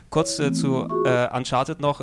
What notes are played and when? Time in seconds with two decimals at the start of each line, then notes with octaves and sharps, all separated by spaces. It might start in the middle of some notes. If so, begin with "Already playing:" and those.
0.15 E4 C#5
0.38 E3 A3 B3 C4
0.58 E4
0.89 F4 F#4 G#4 E5 C#6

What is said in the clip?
Kurz äh, zu äh, Uncharted noch.